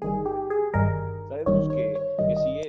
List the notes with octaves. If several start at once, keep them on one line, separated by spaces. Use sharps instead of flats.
G1 G2 D#3 G3 G#4
G4
G#4
G1 G2 D#3 G3 A#4
G1 G2 D#3 G3 C#5
C#5
C#5
G1 G2 D#3 G3 D#5
D#5